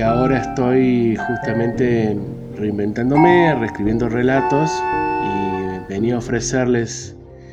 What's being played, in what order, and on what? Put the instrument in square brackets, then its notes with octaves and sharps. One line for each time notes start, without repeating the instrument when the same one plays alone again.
[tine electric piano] B2 D#3 G4 G5 E6
C#4 F5 G5
C2 G3 F5
F5 F#5 A5 G6
C#3 C#5 A#6
[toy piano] D4 F#5 G5 A#5
[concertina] F#4 A5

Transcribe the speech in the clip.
ahora estoy justamente reinventándome, reescribiendo relatos y venía a ofrecerles